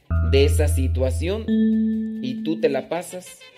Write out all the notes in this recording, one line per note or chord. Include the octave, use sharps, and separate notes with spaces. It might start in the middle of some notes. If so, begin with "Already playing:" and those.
E2
A3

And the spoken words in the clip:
de esa situación y tú te la pasas